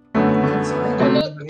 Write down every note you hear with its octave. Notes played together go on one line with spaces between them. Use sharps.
F#2 D3 A3 B3
A3
B3
C3 F#3 A3 C4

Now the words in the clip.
no lo sabemos. Cuando,